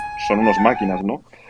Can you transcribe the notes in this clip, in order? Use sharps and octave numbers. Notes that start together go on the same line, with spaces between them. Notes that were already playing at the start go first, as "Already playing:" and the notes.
Already playing: G#5
A5
F#5
G#5